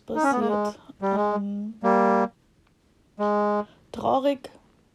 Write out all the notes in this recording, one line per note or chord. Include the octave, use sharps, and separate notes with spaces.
D#4
C#4
B3
A#3
G#3
G3
G#3
G3 A#3
G#3